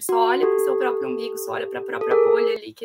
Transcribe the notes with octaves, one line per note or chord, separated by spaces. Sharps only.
F#4
G4 A4
A4
G#4 A#4